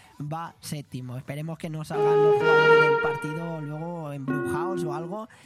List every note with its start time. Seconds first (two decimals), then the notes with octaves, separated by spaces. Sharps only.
1.95 G#4
2.44 A#4
4.28 C4 F4